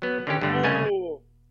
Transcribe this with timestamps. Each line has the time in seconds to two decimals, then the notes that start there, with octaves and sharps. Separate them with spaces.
0.02 F#3 B3
0.27 D3 D#3 C#4 G4
0.41 G2 D3 A3
0.63 C2 C#3 A3 C#4 D#5 G#5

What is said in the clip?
o,